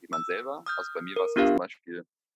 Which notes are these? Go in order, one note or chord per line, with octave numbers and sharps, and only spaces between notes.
E6
D#6 F6 G6
A#4
B3 D4 F4 G4 A#4 F5